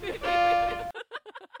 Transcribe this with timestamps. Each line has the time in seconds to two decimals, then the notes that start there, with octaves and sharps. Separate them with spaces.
0.21 F4 D5